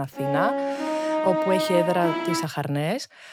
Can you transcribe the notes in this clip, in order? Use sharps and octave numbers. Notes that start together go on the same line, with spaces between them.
C#4
D#4
E4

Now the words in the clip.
Αθήνα, όπου έχει έδρα τις Αχαρνές.